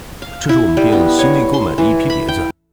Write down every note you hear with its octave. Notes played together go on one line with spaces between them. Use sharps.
F5
E4
G3
B3
C#5
C6
E3
B5
G5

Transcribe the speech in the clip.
：“这是我们店新进购买的一批碟子。